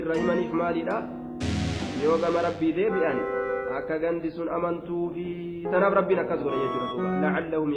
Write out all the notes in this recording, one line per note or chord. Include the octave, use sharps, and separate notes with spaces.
G3 A#3 A#4 A#6
B3 F4
D#3
E2 G#2 C#3
G2 G4
C4 G4 B4
F3 G#4
B2 A#4
E4 C#6
F#3 F#4 F#5 D#6